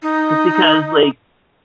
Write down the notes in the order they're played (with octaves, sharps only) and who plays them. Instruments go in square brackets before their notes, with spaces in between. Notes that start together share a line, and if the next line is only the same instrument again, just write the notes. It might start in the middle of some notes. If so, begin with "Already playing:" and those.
[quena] D#4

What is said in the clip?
just because like